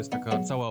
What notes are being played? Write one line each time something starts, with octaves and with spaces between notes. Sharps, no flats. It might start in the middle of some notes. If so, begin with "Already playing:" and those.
Already playing: C#3 E3
B3 D#4
B2 F#3 G#3 B3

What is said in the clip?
jest taka cała